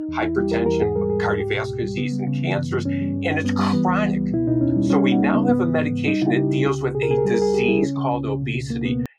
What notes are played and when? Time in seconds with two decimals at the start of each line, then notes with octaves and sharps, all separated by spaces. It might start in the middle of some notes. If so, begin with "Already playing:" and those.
Already playing: D#4
0.08 E2
0.23 E2 E4
0.37 G3 G4
0.51 E2 A#4
0.66 E2 A#4
0.81 G#2 G#4
0.96 G3 A#4
1.10 G#2 G#4
1.24 G#2
1.39 C#2 G4
1.54 B2
1.69 C#2
1.83 G3
1.97 C#3 B3
2.12 G3
2.27 C#3
2.42 E3
2.57 G2
2.71 G2
2.85 G2 C#4
3.01 G3
3.14 G2
3.29 G2
3.44 G2 B3
3.59 G3
3.73 E3 B3
3.88 C#2
4.02 G3
4.17 C#2
4.32 B2 E4
4.47 B2 D#4
4.61 E2 C#4
4.76 G3
4.90 G3 C#4
5.05 G3 D#4
5.19 C#2 A#3
5.34 C#3 B3
5.48 G#2 B3
5.64 E3
5.78 G#2
5.92 G#2
6.07 G3 D#4
6.22 C#3 E4
6.36 C#3 G4
6.51 C#3
6.66 C#2
6.80 C#2
6.95 B2 G#4
7.03 A#4
7.09 C#2 G#4
7.18 A#4
7.24 G3 G#4
7.34 A#4
7.39 C#2 G#4
7.54 C#2 G4
7.68 G3 E4
7.82 C#3 C#4
7.97 C#3
8.12 C#2
8.26 C#3
8.42 B2
8.56 C#2
8.70 C#2 A#3
8.85 B2 B3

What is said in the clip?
hypertension, cardiovascular disease, and cancers, and it's chronic. So we now have a medication that deals with a disease called obesity